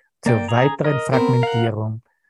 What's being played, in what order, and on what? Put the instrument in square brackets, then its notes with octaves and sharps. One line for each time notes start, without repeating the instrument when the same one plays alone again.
[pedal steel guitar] A#3 D5 G5
G#4 A#5
A#4 D#5
[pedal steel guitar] B3 C4 [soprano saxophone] A#4
[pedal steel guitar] F5 F#5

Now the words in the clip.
zur weiteren Fragmentierung